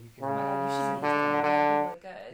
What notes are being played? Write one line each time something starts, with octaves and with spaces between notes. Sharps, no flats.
C#3
D3
D3